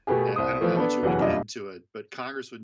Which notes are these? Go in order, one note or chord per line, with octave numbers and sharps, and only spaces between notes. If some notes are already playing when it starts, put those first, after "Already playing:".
B2 A3 B3 G4 G#4
C2 C5 D#6
E3 F3 A3
B3 D4 A4
F1 E3 F#3 G#4 F#5
E1 F#2 G3 D4 F4 D#5